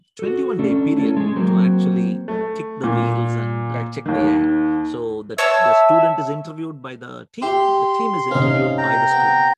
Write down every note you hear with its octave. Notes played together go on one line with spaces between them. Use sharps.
F#4 A4
A3 C#4 D4 A4
C#4 E4 A4
G#3 C#4 G#4
F#3 A#3 C4
A3
A#2
D#2 D#3
C#5 E5 A5 E6
G4 E5 C6
C3 C#4 D#4 C5 F5
G5 A#5
B3